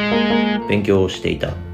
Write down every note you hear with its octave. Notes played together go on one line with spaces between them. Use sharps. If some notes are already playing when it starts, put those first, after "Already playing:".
Already playing: G#3
A#3
A#3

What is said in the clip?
勉強をしていた。